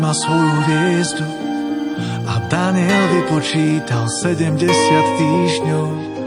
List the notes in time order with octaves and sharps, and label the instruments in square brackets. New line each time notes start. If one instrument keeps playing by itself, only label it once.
[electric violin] A#5 F6
G6
D4
[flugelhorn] C4 [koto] B4 A#5
[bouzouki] A#4 C#5